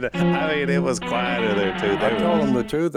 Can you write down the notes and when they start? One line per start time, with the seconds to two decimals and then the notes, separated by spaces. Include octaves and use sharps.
0.14 F3 C#4
0.64 F3
1.02 B3
1.13 F#3 C4
1.26 C#4
1.38 A3
1.51 G3
1.63 F#3
1.75 F3
1.82 E3
1.87 D#3
2.00 G#3
2.12 G#3 A3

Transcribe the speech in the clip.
To, I mean, it was quieter there too. They I told them the truth.